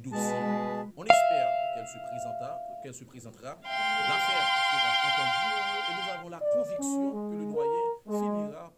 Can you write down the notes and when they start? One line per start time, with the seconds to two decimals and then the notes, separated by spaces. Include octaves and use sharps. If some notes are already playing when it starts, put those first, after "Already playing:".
0.12 B2 G#3 G#4 B4 A5
1.10 E5 F5
3.68 F5 G5 C6
6.42 D5
6.79 C#4
7.12 G#3
7.54 A#4
8.07 G#3